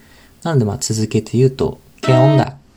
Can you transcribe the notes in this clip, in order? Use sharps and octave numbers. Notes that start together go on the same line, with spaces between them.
D#4 E5